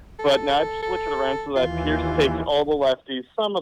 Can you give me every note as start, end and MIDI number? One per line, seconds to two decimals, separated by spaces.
0.19 0.81 69
0.83 1.50 69
1.56 2.43 39
1.56 2.43 52
1.56 2.48 65